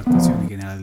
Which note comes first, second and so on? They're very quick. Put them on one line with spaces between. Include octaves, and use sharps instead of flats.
B3 E3 F3